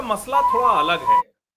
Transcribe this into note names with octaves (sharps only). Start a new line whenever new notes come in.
B5
C6
C6
B5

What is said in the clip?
मसला थोड़ा अलग है।